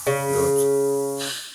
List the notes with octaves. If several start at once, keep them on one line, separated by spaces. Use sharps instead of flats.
C#3